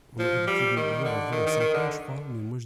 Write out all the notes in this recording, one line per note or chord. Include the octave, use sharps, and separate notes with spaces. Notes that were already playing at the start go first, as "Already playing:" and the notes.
F3
G3
D#3
D3
D#3
D#3
D#3
D3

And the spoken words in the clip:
On a l'habitude de dire la ville aux cinq ports, je crois, mais moi je